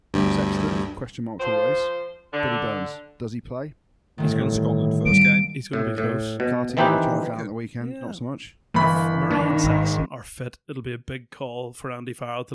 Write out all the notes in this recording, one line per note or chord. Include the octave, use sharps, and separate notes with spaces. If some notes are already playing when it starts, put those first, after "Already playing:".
G1 D2 G2
F3 C5
D3
G1 A2 D#3
G3 A#3 D7
A2
A2
B2
D#3 E3 C4 D#4 G4 B4
G1 E3 A#3 B5
D#3 A#3 D4
G#1